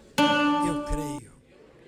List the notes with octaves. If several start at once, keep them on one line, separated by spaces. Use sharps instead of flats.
D4